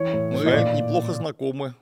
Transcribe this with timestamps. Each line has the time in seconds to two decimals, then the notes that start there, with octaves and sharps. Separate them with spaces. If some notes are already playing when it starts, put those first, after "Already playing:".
Already playing: E3 C#5
0.13 A2
0.33 A2
0.46 D#5
0.53 A#2 D5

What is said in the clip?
Мы свое... неплохо знакомы.